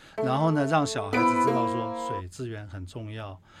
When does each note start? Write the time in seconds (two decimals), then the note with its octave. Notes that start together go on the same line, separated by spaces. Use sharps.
0.18 A3
1.13 B3 E4 C5 B5 D7
1.47 A#3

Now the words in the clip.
然后呢，让小孩子知道说水资源很重要。